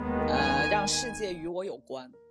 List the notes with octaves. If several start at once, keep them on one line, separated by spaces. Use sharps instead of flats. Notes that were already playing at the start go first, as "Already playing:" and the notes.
Already playing: D#2 D#3 G#3 B3
G#5